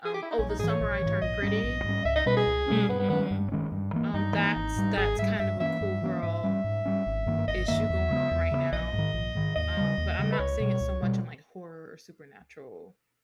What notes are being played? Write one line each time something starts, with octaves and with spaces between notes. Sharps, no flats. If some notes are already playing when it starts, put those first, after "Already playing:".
G#4
G4
E4
D#4
A#1 C#4
D#4
G#2 E3 G#4
C#5
A#1
G#2 E3
A#1 D#5
G#2 G3 C#4
A#1
G#2 G3 C#4
C#2 E5
D#5
B2 G3 C#4 B4
G#4
C#2
B2 G3 C#4
G2 B3
B3
D#3 G#3 B3 C#4
G2
D#3 G#3 C#4
G2
E3 A#3
G2 D#4
E3 A#3
G#1
G#2 G3
G#1 G#4
G#2 G3 E5
G2 E5
E3 A#3 C#4 E5
G2
E3 A#3 C#4
G#2 E5
G3 C#4
G#2
G3 C#4
G#1
G2 D#3 A#3
G#1 D#5
G2 D#3 A#3 E5
E2
C#3 G#3 B3
E2
C#3 G#3 B3
A#1 D#5
G#2
D#3
A#1
G#2 D#3
D#2 D#5
C#3 G3
D#2
C#3 G3
B4
C#2 C#5
B2 G3
C#2
B2 G3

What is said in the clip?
Um oh, The Summer I Turned Pretty. Mm-hmm. Um that's that's kind of a cool girl issue going on right now. Um, but I'm not seeing it so much in like horror or supernatural